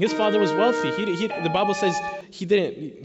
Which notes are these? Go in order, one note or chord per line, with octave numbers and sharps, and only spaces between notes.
D#4 A#4
B3 A#4 D5 G#5
D5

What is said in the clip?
His father was wealthy. He, he, the Bible says he didn't.